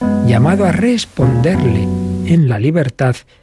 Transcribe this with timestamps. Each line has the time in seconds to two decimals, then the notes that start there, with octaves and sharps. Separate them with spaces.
0.01 F#2 G#3 B3
1.20 D#1 C#2 A#2 C#3
1.54 F1 F#2 B3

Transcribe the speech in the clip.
llamado a responderle en la libertad,